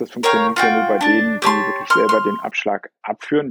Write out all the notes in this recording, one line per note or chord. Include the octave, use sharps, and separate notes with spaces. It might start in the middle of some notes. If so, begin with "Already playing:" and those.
A#4 C#5 F5 G5
F4 F#4 G5
D4 A5
G4 C#5 A5 C6
C6 F6
C6 F6